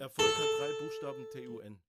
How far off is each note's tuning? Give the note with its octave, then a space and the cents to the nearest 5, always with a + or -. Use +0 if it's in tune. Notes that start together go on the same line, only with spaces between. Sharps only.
A4 +0 A5 +0